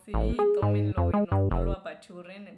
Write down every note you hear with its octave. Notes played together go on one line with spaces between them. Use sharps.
A1
G#4
G#2
F2
G#3
G2
F1